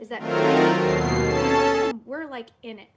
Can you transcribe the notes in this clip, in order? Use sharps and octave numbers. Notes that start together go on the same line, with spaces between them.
D#3 F#3 A3 C4 F4 A#4
D#2 B2 C7
C#4 A4 A5